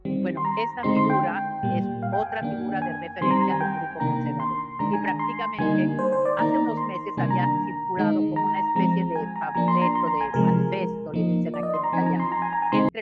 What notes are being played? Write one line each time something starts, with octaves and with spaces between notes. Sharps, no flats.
D#3 G3 C4
C6
A#5
D3 G#3 C4 D#4 C6
C6
G5
A#2 G3 A#3
F5
G5
G#5
G5
D#3 A#3 D4
G#5
D#3 G3 C4 C6
A#5
A#5
G#5
G5
C3 D#3 A#3 D4 A#5
C6
D#3 G#3 D4 A#5
G#5
A#5
C6
D3 G3 A#3 D#4 G#5
C5
C5
D5
D#3 A#3 D#4 A#5
C6
C3 D#3 G3 A#3 D4 G#5
A#5
A#5
D#3 G#3 D#4
A#5
A#5
F3 G#3 C4 A#5
G#5
A#5
G#5
F3 A#3 D4 A#5
C6
A#5
C6
A#5
G#5
C3 F3 G#3 A#4
F3 A#3 D#4
D5
D#5
C6
A#5
F3 C4 D#4 G#5
A#5
C6
A#5
G#5
A#5
G#5
D3 G#3 C4 D#4 C6